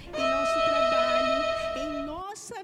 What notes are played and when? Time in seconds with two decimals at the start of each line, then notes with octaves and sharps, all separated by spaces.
0.14 D#5 E5